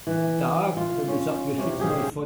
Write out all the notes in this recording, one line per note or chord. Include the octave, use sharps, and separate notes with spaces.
E3
F4
C#4
C3 C#4
G4 G#4 F5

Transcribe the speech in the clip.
da, wenn man sagt, wir schützen euch vor